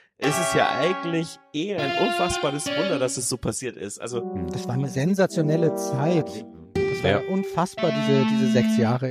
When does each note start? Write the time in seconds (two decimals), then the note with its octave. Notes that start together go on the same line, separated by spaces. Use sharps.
0.24 C#4 G4 E5
1.79 F4 F5
2.30 G5
2.66 C#4 D5
4.10 F#3 G3 F#4
5.32 G3 A#3 E4 G4
6.75 G4
7.78 A3 E5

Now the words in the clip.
ist es ja eigentlich eher ein unfassbares Wunder, dass es so passiert ist. Also Das war eine sensationelle Zeit. Das war Ja. ja. unfassbar, diese, diese sechs Jahre.